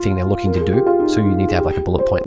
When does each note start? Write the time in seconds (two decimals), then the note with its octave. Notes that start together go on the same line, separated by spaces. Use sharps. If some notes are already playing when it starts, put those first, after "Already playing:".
Already playing: F4
0.46 A#4
0.60 G#4
0.73 G4
0.86 F4
1.00 D#4
1.48 G#4
1.59 G4
1.99 C5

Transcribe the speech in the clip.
thing they're looking to do. So you need to have like a bullet point